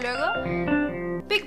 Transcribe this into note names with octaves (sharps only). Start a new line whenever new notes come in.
F5
F3
D4
F3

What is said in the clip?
luego, Big